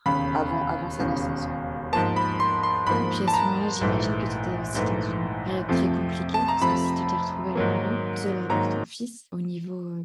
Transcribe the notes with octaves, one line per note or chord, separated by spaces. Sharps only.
E1 D#2 C#3 B5
E1 D#2 C#3
G#2 F3 A#3 A5
B5
C6
C6
G#2 F3 A#3 B5
A5
A#5
A#1 G#2 E3 A3
A#1 G#2 E3 A3
F2 C3 F3 A3
A5
A#5
F2 C3 F3 A3 B5
G#2 D#3 F#3 A#3
G#2 D#3 F#3 A#3 A#5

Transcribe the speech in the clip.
avant avant sa naissance, quoi. Et puis à ce moment-là, j'imagine que tu étais aussi dans une période très compliquée parce que si tu t'es retrouvée à la rue, seule avec ton fils, au niveau,